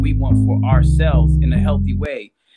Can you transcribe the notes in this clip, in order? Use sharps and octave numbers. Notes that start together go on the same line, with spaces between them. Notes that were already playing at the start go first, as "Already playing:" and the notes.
Already playing: G#1 C#2 C4
G#2 C4
C2 D#3
C2 D#3
F1 G3